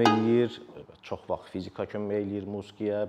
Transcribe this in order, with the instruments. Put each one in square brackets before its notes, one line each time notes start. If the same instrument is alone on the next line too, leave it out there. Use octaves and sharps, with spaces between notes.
[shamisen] D#4 G#4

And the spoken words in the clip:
eləyir. Çox vaxt fizika kömək eləyir musiqiyə,